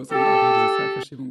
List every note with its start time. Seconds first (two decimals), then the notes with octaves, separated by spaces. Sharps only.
0.11 G4 A4